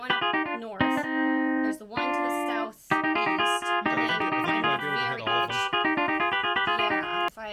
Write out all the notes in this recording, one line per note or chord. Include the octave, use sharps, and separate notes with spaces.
G4 B4
F4 G#4
D#4 G4
D4 F4
C4 D#4
D4
C4 D#4
D4 F4
D#4 G4
D#4 G4
F4 G#4
D#4 G4
F4 G#4
F4 G#4
D#4 G4
D#4 G4
G4 B4
D#4 G4
D#4 G4
F4
D#4 G4
F4 G#4
G4 B4
F4 G#4
G4 B4
F4 G#4
D#4 G4
D4 F4
D#4 G4
F4 G#4
G4 B4
F4 G#4
G4 B4
F4 G#4
F4 G#4
D#4 G4
F4 G#4